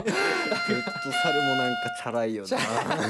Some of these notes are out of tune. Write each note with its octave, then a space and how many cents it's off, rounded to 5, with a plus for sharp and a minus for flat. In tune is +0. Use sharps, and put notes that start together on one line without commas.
F5 -10
F5 +35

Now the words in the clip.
フットサルもなんかチャラいよな。